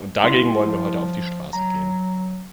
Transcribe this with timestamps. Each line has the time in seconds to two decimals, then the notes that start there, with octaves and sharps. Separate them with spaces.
0.24 G3 E4 C6
0.60 F3
1.53 F#3 A#5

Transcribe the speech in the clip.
Und dagegen wollen wir heute auf die Straße gehen.